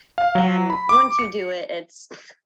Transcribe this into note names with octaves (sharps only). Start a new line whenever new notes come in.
F5
F#3
B5
D6
C#7